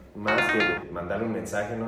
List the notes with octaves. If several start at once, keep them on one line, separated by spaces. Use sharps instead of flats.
G#2 D#3 F#3 F#4
F4
D#4
F4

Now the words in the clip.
más que mandarle un mensaje, ¿no?